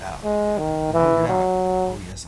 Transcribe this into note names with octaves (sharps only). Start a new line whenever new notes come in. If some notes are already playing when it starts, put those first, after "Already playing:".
G#3
D#3
E3
F#3